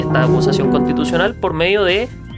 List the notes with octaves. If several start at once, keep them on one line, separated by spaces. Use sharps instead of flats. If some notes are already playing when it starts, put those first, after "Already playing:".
Already playing: D#3 F#3
D#3
F#3
G3
B3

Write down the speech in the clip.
esta acusación constitucional por medio de